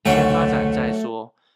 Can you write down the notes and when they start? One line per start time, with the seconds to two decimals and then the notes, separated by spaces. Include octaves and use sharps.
0.06 E1 C#2 G#2 D3 F#3 A3 G5